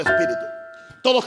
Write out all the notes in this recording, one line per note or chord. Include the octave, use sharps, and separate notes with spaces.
E5 F6 G6 A6